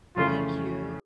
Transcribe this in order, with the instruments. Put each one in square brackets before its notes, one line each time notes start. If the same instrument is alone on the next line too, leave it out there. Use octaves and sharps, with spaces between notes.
[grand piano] F2 C#3 E3 A3 C#4 [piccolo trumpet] F4